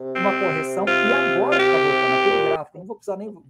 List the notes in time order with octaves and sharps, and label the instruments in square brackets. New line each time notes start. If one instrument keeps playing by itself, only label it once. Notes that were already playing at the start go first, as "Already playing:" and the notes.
Already playing: [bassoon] C3
[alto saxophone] C4
[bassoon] C3 [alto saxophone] F4
[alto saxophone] F4
G4
[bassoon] A#2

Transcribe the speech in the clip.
uma correção, e agora que está voltando aquele gráfico, não vou precisar nem.